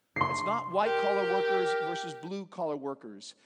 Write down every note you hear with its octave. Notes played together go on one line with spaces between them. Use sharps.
C6 C7
G4 A#4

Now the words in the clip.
It's not white collar workers versus blue collar workers.